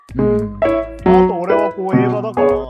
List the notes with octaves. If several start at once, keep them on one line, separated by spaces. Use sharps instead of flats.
G#3
E4 C#5 E5
F#3
E4 B4
B2
B3 G#4 C#5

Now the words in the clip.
うん。まあ、あと俺はこう映画だから、